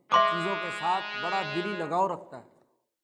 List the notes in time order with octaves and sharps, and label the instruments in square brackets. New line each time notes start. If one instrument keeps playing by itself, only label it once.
[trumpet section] G#3 [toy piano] E5 C6 D6